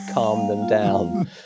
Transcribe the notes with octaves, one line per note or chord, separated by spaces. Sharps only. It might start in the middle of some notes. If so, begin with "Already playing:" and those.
Already playing: G3 G5
G3
F5
A#3
F4
G3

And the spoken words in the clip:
of calm them down.